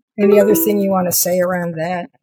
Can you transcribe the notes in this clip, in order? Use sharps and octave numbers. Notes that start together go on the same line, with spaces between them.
G4
A4
B4
E4